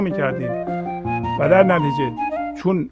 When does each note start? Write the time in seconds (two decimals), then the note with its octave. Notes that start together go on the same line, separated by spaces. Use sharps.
0.10 G3 D5
0.29 F3 C5
0.42 D5
0.49 F4
0.54 D#5
0.67 F3 F5
0.86 F3 G5
1.05 A#2 G#5
1.23 A#2 A#5
1.42 F3 D#5
1.52 D5
1.60 D3 F5
1.71 C6
1.79 A#3 A#5
1.98 D#4
2.18 D4 G#5
2.31 D#5
2.36 D4 F5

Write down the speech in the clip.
می‌کردیم و در نتیجه چون